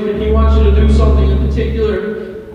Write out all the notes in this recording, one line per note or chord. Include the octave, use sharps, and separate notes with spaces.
C#2 C3